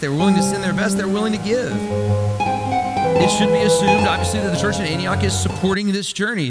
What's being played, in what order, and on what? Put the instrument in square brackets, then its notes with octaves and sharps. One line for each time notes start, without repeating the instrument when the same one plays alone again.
[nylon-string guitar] G3 G#5
C3
G3
G3
D4
F#3
A#2
D4
G#3
G#2
G#2
G#2
G#5
C4 G5
C4
F#5
C4
G5
E3
A5
G#3 G#5
E3
E3
E3
G#5
F2 A5
F2
F2
C#3
C#3
C#3
F#2
F#2
D#2 A5